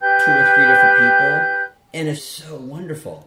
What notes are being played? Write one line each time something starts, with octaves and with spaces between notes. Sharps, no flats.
G4 B4 G5 G6